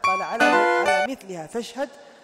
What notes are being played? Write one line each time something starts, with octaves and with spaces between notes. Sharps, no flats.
C#6 D7
B3 D4 F#5 A5 D#6 F#6
F4 B4 A5 C6
D5 F#5 A5